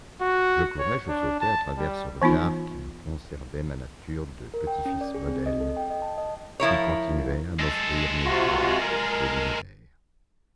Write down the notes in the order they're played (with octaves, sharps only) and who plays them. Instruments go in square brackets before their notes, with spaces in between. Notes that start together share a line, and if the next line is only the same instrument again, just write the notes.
[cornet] F#4
C#5
D4
A5
G3
[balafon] E3 B3 D#4 F4
[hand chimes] A#4
G5
C#4
D5
G#4
C4
D#5
A4
G5
D#5
A5
D#5
[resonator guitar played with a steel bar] F3 E4 A#4 C#5
[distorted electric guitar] G#3 A4
[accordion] C3 F4 F#4
A#4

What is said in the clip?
Je courais, je sautais à travers ce regard qui me conservait ma nature de petit-fils modèle, qui continuait à m'offrir mes jouets et l'univers.